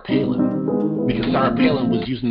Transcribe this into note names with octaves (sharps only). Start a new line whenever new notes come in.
G3 C4 D#4
B2
G3 C4 D#4
D#3
G#3 B3 E4
D#3
G#3 B3 E4
A#2
F3 G#3 C4
A#2
F3 G#3 C4
C3
F3 A3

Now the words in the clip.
Palin because Sarah Palin was using